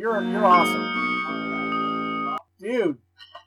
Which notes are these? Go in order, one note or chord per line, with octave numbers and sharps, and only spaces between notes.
F#3 A#3 G6
G#2 D#6 F6 C#7
B1 C#6
A1 G4
D#6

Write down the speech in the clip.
You're you're awesome, dude.